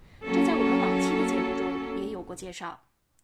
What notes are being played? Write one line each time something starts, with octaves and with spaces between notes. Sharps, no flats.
F#3 A#3 C#4 A4